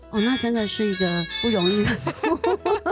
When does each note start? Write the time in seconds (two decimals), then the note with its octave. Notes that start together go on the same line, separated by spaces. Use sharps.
0.16 G#4 A#4 G#5 A5 C#6
0.55 F#4
0.92 C#5
1.29 G#4 A4 C#5 A5
1.59 B3 D#6